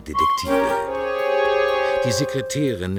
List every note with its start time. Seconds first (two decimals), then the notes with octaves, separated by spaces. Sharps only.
0.15 C6 C#6
0.46 C#4 G4 A#4 C#5
0.86 G4 G#4 C5 C#5